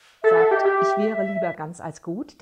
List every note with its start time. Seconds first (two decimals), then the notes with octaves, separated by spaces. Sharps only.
0.23 A4 E5
0.37 A4
0.40 F#5
0.44 E5
0.51 G4
0.57 D#5
0.61 G4 E5